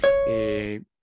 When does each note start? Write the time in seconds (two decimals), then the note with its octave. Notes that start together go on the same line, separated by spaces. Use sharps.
0.04 C#5